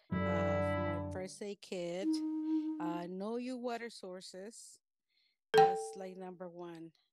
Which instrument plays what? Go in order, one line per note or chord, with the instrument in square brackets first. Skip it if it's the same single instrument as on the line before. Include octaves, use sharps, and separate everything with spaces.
[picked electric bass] F#2 F#3 [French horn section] D3 G3 [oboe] E4
[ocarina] D#4
[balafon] A4 G5